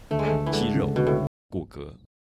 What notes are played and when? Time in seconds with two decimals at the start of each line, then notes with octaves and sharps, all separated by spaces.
0.11 D2 A3
0.19 G#3
0.27 D2 A3
0.46 E3
0.53 D3 G#3
0.74 C#3
0.95 D2 B2
1.07 A2